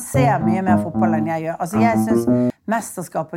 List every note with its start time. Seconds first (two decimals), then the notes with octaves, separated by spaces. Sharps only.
0.14 C#3
0.41 A2
0.68 G#2
0.94 A2
1.75 A2
1.92 A2
2.10 A#2
2.27 B2